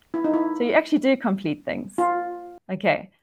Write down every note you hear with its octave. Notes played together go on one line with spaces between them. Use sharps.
E4
D#4
E4
F4